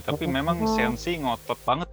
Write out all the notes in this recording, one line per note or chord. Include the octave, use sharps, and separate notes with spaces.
D3
F3
F3
A3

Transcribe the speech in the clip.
tapi memang Sensi ngotot banget